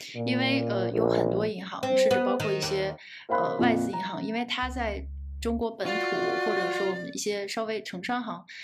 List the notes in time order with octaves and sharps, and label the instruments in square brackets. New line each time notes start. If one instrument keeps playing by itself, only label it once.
[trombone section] A#2
A#1
[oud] C4
B3
D#3
D#2
[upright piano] A#4 C5 F5 B5 C6 F#6
F2 A#2
A#5
[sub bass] C#2
[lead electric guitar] F4 [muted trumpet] F#4 [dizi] D5